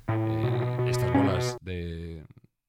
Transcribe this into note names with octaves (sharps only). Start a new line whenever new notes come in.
A2
B2
B2
B2 C#4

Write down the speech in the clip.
el- estas bolas de,